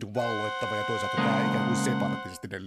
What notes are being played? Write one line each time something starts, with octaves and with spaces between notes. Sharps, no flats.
C5 F#5
C#3 G#3 A#3